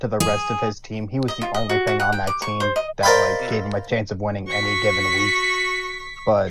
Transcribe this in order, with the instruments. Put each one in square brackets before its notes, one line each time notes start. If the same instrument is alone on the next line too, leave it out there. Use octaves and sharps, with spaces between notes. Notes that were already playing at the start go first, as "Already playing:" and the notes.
[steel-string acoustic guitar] G#4
[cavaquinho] D#5
F4
D#5
F#4
F#4
F#5
G5
D6
C#6
C5
D#5
[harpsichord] A#4 C5 D5 D#5 F5 B5
[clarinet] F#4 [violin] C#6 B6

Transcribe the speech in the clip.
to the rest of his team, he was the only thing on that team that like Mhm. gave him a chance of winning any given week. But